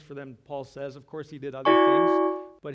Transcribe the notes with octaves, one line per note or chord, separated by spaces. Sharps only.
E4 F#4 D5 G#5 C#6